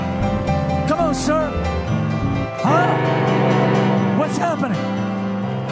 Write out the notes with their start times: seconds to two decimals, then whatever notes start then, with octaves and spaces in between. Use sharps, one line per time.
0.20 G1 G#2
0.48 E2 D3 E3 G3
0.99 F1 F3 C4
1.56 D#2
1.91 D#3 A3
2.20 D1 A1 F#2 C#3
2.67 C3 D#3 F#3 A3 B3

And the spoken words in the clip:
Come on, sir. Huh? What's happening?